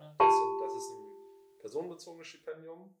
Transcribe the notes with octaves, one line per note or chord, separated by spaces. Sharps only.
F4 G4 A5